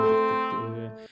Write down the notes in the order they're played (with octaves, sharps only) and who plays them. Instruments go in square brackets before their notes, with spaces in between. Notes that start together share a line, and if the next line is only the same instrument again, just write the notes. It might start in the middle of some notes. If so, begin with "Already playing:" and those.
Already playing: [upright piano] A3 [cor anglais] C4